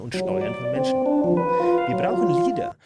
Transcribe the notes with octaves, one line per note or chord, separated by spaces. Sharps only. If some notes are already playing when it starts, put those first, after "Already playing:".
F#3
F#3
D5
C4
D4
F3
B4
F4
F5
F#3
F4